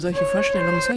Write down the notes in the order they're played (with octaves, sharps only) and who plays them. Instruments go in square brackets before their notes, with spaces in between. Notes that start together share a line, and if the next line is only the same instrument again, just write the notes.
[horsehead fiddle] C#5
C5